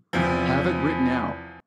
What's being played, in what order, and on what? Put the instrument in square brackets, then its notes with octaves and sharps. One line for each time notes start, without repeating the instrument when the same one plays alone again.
[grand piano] E2 C3 F3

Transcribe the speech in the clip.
have it written out.